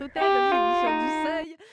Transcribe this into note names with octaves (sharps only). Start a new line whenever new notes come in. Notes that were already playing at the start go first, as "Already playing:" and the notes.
G4
F4
D#4